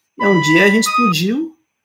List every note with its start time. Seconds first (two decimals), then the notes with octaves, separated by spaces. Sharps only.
0.21 B5
0.86 D#6